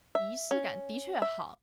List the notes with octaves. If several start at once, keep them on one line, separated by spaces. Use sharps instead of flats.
E5
C#4
E5